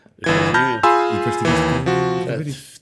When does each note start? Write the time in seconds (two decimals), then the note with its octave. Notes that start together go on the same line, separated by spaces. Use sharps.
0.24 G1 E3 G#6
0.54 A5 B5 F6 G6 A#6
0.83 F4 G#4 G#5 B5 C6 E6
1.45 D#2 E3
1.86 F3 F#4